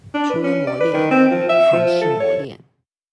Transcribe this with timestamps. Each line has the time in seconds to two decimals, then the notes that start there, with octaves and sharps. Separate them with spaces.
0.14 D4
0.30 B4
0.44 C#4
0.67 D5
0.80 B4
0.94 D#3
1.11 C4
1.31 F3
1.49 E5
1.73 F3
2.01 A4
2.20 C#5